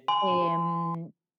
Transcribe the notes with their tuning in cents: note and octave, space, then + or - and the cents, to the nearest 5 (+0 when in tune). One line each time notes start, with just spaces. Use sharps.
G#5 +0 C6 -30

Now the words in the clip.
Em,